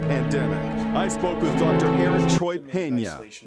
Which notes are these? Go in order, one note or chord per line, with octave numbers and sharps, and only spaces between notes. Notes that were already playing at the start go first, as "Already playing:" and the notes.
Already playing: D#3 A3 C#4
C#3 E3 C4 F#4 A4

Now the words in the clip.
pandemic. I spoke with Dr. Eric Cioe-Peña.